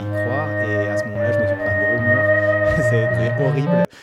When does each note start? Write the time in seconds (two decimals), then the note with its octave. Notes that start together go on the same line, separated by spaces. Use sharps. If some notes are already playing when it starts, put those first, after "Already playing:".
Already playing: G#2
0.10 D#5
1.15 G#2 D5
1.43 G2
1.58 D#5
1.71 G2
1.99 G#2
2.83 A#2
3.11 A#2
3.39 D3
3.67 F3 D5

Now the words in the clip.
y croire. Et à ce moment-là, je me suis pris un gros mur. Ça a été horrible.